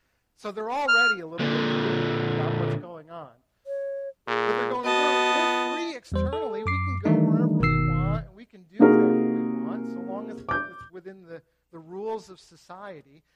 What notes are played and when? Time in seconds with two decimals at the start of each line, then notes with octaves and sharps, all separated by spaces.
0.88 F6
1.40 A#2 D3
3.67 C#5
4.28 A#2 G#4
4.85 B3 F#4 D#5 A5
5.34 F4
6.12 E2 G3 C5
6.33 A4
6.66 F#2 D6 C7
7.05 D#3 E3 G3 A3 D4 D#4
7.60 G1 B2 D#3 E6 C7
8.79 C3 A#3 D#4 F#4 G#4 A#4
10.49 D6 G6